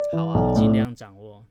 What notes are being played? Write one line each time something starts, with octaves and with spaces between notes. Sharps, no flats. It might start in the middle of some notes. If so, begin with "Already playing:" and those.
Already playing: D5
E3
B1
A2